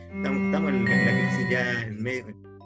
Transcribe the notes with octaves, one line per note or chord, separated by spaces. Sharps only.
G3
C3 F#3 B4 A#6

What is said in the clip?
estamos, estamos en la crisis ya en medio